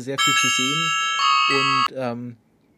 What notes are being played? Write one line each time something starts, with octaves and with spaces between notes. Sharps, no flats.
D6 E6 G#6 C#7 G7
G#6 E7 F7
C#6 D#6
D6 B6